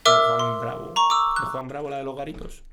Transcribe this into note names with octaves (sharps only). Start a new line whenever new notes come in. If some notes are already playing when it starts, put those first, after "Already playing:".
A#4 E5 D6 E6 F6
C6
A#5 C#6
D6 E6
F#6